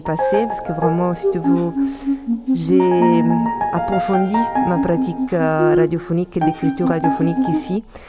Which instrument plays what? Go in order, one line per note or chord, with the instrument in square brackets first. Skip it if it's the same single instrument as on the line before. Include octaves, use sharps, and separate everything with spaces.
[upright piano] A#5
[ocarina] C5 [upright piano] G#5
[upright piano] G#5
G#5
F5
[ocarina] A#4 [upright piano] G#5
[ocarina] G4
[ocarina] C#4 [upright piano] G#5
[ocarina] C#4
C#4
A#3
C4
C#4
[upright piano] A#5
G#5
[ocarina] A#3 [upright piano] A#5
[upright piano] G#5
A#5
G#5
F5
F5
G5
A#5
[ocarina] C4 [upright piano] G#5
[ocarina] C#4
C4
C4
C4
F4
[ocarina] D#4 [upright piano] G5
[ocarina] C#4
C4
[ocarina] C#4 [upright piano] G#5
[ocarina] C#4
C4
[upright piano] G#5
[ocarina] D#4